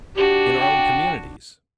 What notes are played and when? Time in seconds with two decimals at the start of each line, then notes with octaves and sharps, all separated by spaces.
0.16 D4 F#4 G4
0.60 G5